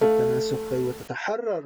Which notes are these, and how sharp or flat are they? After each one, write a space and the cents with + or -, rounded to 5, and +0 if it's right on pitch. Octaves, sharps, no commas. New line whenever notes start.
A3 +0 F5 +0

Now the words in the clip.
التناسخ وتتحرر